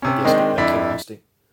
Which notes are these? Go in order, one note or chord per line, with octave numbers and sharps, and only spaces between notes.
C3 C#4
D#3 G#3 C4 D4 D#4
F2 D4 E4 B5 B6